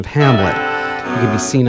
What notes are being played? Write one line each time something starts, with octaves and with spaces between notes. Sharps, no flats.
F2 G#2 D5 E5
F2 D3 C4 G4 A4 F#5
F#2 A2 B3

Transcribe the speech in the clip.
of Hamlet. He can be seen